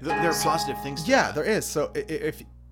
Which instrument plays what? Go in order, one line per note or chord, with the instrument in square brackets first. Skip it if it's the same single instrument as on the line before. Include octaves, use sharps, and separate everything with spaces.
[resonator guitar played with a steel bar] G#2 D3 G#3 G#5